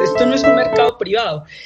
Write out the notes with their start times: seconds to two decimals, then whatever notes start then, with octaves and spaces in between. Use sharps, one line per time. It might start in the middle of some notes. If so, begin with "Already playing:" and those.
Already playing: A4 C5
0.15 E5
0.44 E5
0.73 A4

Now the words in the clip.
Esto no es un mercado privado.